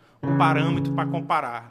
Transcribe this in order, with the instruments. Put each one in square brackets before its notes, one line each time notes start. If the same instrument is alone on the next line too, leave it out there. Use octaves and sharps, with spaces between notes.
[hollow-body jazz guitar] C#3 E3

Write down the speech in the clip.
o parâmetro para comparar.